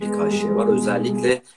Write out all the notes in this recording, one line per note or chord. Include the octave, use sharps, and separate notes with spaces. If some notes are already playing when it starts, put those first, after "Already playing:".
Already playing: G#3 B3
G#3
B2
G#3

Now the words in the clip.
birkaç şey var. Özellikle